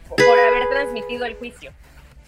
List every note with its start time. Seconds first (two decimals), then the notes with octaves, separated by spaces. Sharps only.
0.18 G#4 B4